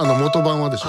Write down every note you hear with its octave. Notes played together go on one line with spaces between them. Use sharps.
E5 C#6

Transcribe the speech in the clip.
あの、元版はでしょ？